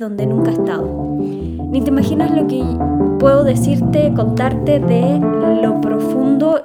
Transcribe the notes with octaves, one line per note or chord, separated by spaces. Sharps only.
C3
E3
G3
D2
D3
G3
E2
D3
A3
G2
D3
G3
E2
D3
G3
C2
A#2
F3
C2
A#2
A3
D2
C3
F3
D3
A3
E4
D3
A3
E4
D3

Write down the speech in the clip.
donde nunca he estado. Ni te imaginas lo que puedo decirte, contarte de lo profundo